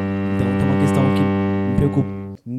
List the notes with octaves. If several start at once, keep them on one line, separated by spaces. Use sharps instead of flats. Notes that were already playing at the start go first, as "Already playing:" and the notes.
Already playing: G2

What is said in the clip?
Então, tem uma questão que me preocupa, me